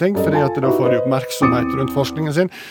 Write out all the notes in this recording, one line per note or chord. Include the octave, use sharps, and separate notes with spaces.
F#2 G3 A4 D#5
F4 A4 G#5 A5
D#4 E4 F#4 G4 B4 E5
B4 C5 D#5
E2 C4 D6 D#6 A6 C#7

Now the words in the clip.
ting, fordi da får de oppmerksomhet rundt forskningen sin.